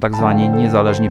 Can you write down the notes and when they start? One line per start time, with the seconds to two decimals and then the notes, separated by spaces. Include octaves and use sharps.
0.13 A5
0.19 F2 D3 A3 G5
0.31 F5
0.42 C5
0.53 A4
0.83 A4
0.88 C5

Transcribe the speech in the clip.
tak zwani niezależni